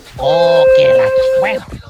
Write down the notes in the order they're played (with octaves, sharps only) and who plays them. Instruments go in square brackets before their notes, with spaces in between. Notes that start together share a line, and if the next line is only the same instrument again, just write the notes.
[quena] C5